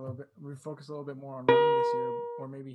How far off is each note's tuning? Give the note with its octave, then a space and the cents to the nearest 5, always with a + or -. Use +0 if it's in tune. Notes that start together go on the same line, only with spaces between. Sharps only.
A#4 +35